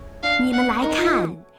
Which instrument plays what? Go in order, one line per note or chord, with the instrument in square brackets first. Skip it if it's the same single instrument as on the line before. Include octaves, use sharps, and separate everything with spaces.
[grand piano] D4 [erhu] F5
[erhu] F#5
[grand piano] D#4 [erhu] A#4
[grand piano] F4